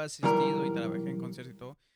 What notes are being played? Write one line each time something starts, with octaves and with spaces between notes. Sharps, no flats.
B1 E3 G3 A#4